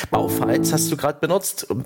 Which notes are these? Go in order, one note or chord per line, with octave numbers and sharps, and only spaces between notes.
A1 A4
A1
A2
E3